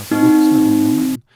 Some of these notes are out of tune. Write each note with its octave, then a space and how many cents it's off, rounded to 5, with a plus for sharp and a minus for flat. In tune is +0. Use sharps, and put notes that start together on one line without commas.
C4 +0 D#4 +0